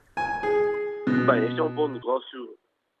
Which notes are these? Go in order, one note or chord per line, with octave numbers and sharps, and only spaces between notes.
G#5
G#4
B2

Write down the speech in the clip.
Bem, este é um bom negócio,